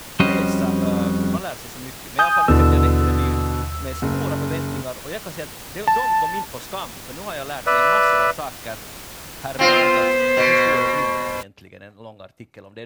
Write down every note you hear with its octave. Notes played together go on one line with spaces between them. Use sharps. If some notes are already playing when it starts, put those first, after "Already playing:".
F2 G3 C#4 F#4 C5 D#5
G#5 D#6 G6
D#2 B2 D3 E3 E6
F#1
A5
B4 D5 E5
B3 C4 F4 C5
B2